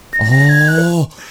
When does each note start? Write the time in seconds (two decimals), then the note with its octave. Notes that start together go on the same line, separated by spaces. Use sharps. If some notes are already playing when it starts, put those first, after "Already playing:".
0.13 A#6
0.32 A#6
0.49 G#6
0.68 F#6